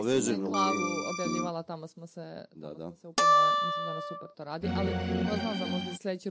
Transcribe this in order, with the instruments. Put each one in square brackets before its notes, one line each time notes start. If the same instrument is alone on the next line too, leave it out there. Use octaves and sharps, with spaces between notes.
[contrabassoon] G2
[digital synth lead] D6
[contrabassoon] D#2
[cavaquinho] D5
[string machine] F2 F#3 A#3 F#5
F#2 G5 G6